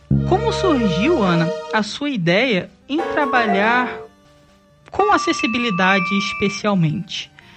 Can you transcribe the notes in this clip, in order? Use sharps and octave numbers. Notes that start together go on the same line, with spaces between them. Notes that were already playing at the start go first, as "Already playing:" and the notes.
C#2 A#4 D#5
A#3 B3 C#4 A4 C#5 G5
C#6
A2 F#4 D5
B4 F5 G5
A#2 F#3 G3
D6
E7
D7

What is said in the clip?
Como surgiu, Ana, a sua ideia em trabalhar com acessibilidade especialmente?